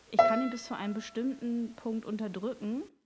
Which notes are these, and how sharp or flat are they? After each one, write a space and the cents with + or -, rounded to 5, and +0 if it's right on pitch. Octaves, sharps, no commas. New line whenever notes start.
E5 +30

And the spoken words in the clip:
Ich kann ihn bis zu einem bestimmten Punkt unterdrücken.